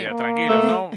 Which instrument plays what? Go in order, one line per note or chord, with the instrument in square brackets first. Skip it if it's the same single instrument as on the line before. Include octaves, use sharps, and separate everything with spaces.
[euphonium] A#3
[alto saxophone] A3